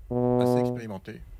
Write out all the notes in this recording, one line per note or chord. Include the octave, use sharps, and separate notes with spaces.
B2